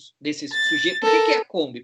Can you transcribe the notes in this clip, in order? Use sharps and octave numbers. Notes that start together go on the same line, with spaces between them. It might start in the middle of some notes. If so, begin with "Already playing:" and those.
A6
A4 A#4